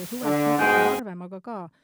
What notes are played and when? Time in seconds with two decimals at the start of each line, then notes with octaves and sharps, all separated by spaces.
0.23 D3
0.58 G#2 B2 G#3 F#5 G5